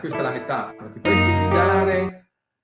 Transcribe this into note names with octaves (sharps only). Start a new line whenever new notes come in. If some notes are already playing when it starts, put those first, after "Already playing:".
E4 A4 D5
F#2 A#3 D#4
F#3 G4 D5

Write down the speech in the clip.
questa è la metafora, ti faresti guidare